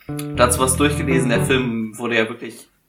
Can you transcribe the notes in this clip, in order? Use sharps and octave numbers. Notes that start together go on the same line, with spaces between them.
D3
E1
E1
D3
C#3 E3
G1 D3 F#3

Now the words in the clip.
dazu was durchgelesen. Der Film wurde ja wirklich